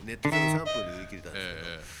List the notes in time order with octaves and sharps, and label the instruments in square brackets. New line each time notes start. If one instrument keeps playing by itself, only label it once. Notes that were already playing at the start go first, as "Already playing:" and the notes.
[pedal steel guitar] D3
[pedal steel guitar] D#3 [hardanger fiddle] E5
[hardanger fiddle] D#5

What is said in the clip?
ネット上で3分で売り切れたんです